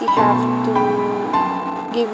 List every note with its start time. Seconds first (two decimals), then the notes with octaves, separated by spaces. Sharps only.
0.08 B5
0.17 B2 A3 A5 C6
0.75 G5 B5
1.33 A5 C6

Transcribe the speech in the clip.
you have to give